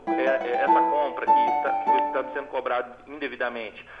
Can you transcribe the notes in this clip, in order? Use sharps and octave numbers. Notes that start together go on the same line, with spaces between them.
E4 B4 G5
E5
F#5
G5
E4 B4 A5
D4 A4 A5
F#5
G5
D4 A4 A5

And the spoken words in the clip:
é, é, essa compra que está, que está sendo cobrado indevidamente?